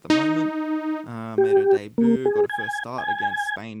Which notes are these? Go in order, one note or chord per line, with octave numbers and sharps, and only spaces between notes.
D#4
G4
A#3
G#4
G#5
G#5